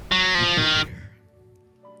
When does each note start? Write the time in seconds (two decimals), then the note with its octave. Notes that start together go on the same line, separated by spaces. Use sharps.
0.12 F#3
0.35 F3
0.58 D#3